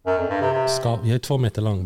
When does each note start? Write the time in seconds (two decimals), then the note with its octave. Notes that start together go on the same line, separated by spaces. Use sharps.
0.06 F#2
0.18 F2
0.29 G2
0.41 C3
0.53 C3